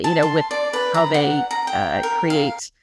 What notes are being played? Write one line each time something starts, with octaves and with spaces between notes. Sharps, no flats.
A5
C6
D5
B4
A#5
F#5
A#5
G5
A#4
F5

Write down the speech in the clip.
you know with how they uh create